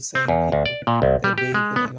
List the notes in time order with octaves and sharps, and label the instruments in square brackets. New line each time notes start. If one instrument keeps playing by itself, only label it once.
[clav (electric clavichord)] C4
E2
D2
D5
A#2
C2
G3
G4
G#3
B3